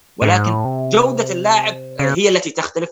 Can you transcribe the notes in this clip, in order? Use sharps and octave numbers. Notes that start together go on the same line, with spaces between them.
A2
G#2
A2
C3
C#3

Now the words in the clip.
ولكن جودة اللاعب هي التي تختلف.